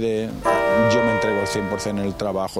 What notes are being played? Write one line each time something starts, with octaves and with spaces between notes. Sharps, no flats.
E4 G4 A#4 D5 E6